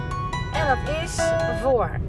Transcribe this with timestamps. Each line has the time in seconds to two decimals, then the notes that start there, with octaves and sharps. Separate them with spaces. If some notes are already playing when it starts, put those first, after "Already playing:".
Already playing: F#4 B4
0.11 C#6
0.33 B5
0.54 F#4 B4 G#5
0.86 F#5
1.18 E4 C#5 F#5
1.39 G#5